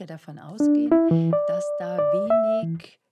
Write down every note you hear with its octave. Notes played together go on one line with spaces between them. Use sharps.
D4
E4
E3
D5
D5
E5
E3